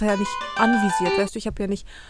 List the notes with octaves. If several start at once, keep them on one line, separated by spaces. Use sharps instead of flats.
B4
C6
D5
G5
B4
A5
G4